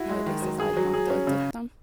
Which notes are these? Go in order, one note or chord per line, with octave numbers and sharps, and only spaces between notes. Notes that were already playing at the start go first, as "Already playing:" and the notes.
Already playing: E4 F#4
G#3
D#3
F#3
G#4
F#3
G#4
C#4
C#3